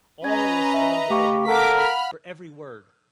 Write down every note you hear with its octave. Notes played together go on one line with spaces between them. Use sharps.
C#4 B4 D#5 A#5 G#6
E5
A3 G4 F5 C#6
A4 A#4 F5 F#5 D6 B6
B5 F6